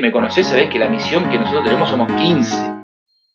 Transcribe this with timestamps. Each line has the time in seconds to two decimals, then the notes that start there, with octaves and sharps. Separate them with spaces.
0.19 F#2
0.40 C#3 G#3 C#4
0.60 F#2
0.82 C#3 G#3 C#4
1.02 F#2
1.24 C#3 G#3 C#4
1.45 F#2
1.67 C#3 G#3 C#4
1.87 A2
2.09 G#3 D#4 F#4
2.30 A2
2.51 G#3 D#4 F#4